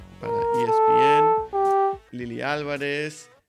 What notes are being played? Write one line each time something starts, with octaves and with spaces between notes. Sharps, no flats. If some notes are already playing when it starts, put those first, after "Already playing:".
A#4
A4
G4